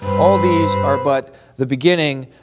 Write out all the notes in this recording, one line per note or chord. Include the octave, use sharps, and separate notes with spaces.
G2 C4 B4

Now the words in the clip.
All these are but the beginning